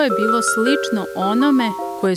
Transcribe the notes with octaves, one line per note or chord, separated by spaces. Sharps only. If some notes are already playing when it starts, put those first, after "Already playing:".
G4 A#4 C#5 E6
F6
E6
F6
G4 A#4 C#5 G6
E4 G4 C5 E6
C#6
A#5
E4 G4 C5 F5